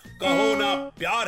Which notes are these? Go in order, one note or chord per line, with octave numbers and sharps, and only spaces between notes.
C#4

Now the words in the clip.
कहो ना प्यार